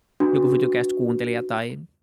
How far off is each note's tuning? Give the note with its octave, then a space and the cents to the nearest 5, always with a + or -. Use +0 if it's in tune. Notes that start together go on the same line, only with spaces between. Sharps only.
D4 +0 F#4 +0 B4 +0